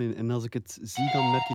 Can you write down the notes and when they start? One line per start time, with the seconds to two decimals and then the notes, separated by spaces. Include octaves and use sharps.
0.97 F#5
1.08 F5
1.18 A#5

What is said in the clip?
in. En als ik het zie, dan merk je